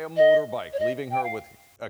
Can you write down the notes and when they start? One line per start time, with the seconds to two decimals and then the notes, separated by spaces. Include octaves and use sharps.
0.16 D#5
0.73 C#5
0.79 D#5
1.11 G5
1.23 F5